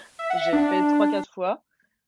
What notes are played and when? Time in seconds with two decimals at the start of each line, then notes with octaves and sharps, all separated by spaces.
0.19 E5
0.30 F#5
0.41 E5
0.53 D4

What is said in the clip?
j'ai fait 3-4 fois,